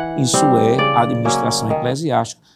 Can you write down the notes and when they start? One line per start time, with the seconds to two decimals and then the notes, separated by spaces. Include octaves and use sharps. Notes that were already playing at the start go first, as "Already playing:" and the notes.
Already playing: E3 F#5
0.34 G3 C4
0.79 C#3 D5
1.25 F#3 A#3 C#4
1.70 D#3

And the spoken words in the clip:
Isso é administração eclesiástica.